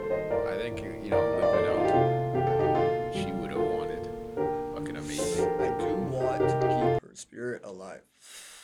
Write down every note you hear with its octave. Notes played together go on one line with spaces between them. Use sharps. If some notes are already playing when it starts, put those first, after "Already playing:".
Already playing: G3 A#3 A4 C5
C5 D#5
A2 A#4 D5
A2
A2 A#4 D5
D#5
D5
A2 A4 C5
D#4
F4
G4
C3 F4 A4
C3 G4
A4
D#4 G4
A#2 F4 A4
G3
A#3 F4 A4
A#2
D3 G4 A#4
D3
F3 A4 C5
A4
G4 A#4
A3 G4 A#4
F4 A4
C3
D#4 G4
C3 G4 A#4
D#4 G4
C3 F4 A4